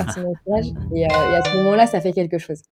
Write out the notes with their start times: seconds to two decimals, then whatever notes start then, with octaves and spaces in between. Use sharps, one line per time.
0.56 A#1 D#2 E3
0.78 B1 E2 G2
1.10 C5 F#5
1.45 D#3 D5